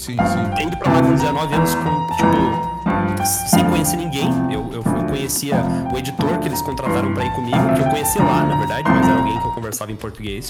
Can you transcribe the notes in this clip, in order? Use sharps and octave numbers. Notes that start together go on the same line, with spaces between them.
G2 F3 F5
G5
D2 C3 E3 A5
A#5
E2 E3 A#5
A#5
A5
F2 E3 A#5
A#5
G2 F3 A5
G5
F2 D3 F3 F5
G5
E2 C3 F3
D2 D3 F3
F2 C3 F3 F5
G5
D2 D3 F3 A5
A#5
G2 E3 C6
A5
D2 C3 F3 F5
E5
G5
A5
D2 D3 F3 A#5
A#5
C2 C3 F3 C6
A#5
A#5
A#5